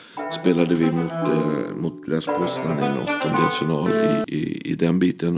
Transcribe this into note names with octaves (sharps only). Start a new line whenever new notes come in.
D3 B4 E5 G5 B5
E3
F#3
B3
C4
C4
B3
E3
D4 F#4 A4
D3 B4 D5 F#5 B5
C3
C3
C3
B3
D4
C4
B3 A4 C5 G5 C6
A3